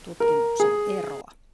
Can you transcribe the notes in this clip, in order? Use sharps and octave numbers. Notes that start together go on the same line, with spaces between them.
A#4
G#4